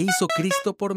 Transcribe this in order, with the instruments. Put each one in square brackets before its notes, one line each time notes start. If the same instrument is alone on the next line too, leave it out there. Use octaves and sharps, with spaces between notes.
[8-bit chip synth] F#5
E5
C#5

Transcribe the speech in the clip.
hizo Cristo por